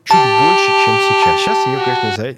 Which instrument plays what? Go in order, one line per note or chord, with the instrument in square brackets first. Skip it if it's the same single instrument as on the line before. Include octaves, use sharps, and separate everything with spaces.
[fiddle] G4 [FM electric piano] A5
[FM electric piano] A5
[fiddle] F#4